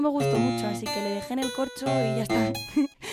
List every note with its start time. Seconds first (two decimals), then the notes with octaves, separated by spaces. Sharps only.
0.20 C#3
0.35 A#2
0.86 D4
1.42 B4
1.86 C3
2.30 A2
2.55 G#5